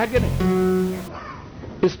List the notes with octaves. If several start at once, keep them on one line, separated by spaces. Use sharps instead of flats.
F1
F#3